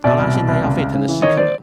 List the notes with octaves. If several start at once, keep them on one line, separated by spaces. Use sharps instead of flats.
B2 D5 E5
C2
B2
C2
C#2
C#2
C#3
E3
D#3 C#5 D#5
C5 D5